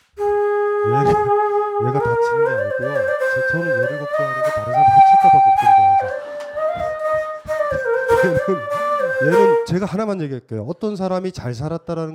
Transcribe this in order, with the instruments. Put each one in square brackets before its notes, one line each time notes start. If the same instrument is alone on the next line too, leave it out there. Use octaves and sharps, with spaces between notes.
[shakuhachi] G#4
A#4
C5
D5
C5
D5
C5
D5
C5
D5
D#5
D#5
G5
G5
G#5
G5
C5
D5
D#5
F5
D#5
D#5
D#5
D5
C5
A#4
C5
A#4
C5
C5
D5
D5
C5
A#4